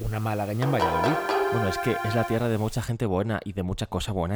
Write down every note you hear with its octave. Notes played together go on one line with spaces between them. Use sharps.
E3 F#3
D#3 F4 E5 G5 B5
G3 A#3 E5
G4 G#4 E5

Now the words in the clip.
Una malagueña en Valladolid. Bueno, es que es la tierra de mucha gente buena y de mucha cosa buena